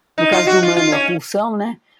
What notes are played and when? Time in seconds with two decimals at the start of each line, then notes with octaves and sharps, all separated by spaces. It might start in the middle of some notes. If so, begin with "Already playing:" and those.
0.18 D#4
0.32 F4
0.47 F#4
0.63 F4
0.77 F4
0.92 C#4